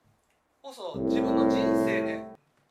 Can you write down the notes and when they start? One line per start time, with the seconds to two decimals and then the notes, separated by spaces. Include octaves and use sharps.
0.95 C2 A2